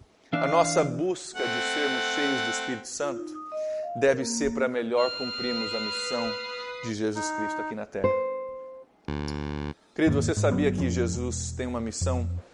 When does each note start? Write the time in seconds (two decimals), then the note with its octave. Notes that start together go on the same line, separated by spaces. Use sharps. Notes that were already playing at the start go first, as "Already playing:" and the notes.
0.33 E3 D4 E5 F5
1.36 A3 C4 F#5
3.02 F4
3.17 D#4
3.34 D#6
3.52 D#5
3.83 F5
4.02 A#4
4.22 A#3
4.98 B4 D#6 F6 C7
7.15 D#4
8.04 C5
9.08 D2
10.07 E2 G#2 D#3 A#3
10.37 G#2
10.51 G1 F#3 B3
10.78 F2 F3 C#4
11.14 E1
12.01 F2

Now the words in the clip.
A nossa busca de sermos cheios do Espírito Santo deve ser para melhor cumprirmos a missão de Jesus Cristo aqui na terra. Querido, você sabia que Jesus tem uma missão